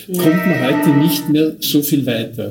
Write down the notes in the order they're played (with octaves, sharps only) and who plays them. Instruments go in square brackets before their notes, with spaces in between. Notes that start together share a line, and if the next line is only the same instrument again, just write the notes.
[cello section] D#4 A#4 E5
[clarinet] D4